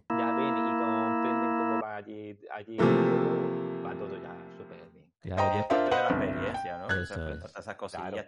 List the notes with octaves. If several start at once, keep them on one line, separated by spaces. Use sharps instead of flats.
A#3 E4
C3 E3 F3 A3 A#3
C5 D#5 G5 A#5
D4 F4 A#4 C5 E5 F5
B4 C5 D#5 F5 F#5
G1 C2
G5
F#6 G#6